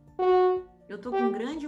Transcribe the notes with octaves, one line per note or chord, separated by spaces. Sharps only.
F#4
G4